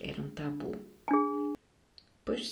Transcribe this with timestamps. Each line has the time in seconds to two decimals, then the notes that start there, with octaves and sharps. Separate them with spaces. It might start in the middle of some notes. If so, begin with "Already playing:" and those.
1.08 G#5
1.11 D4
1.13 G#4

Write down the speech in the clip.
eram tabu. Pois,